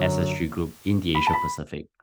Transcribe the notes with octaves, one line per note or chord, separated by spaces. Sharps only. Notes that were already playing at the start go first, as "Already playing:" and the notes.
Already playing: F#2 D3 F#3
B5
A5
B5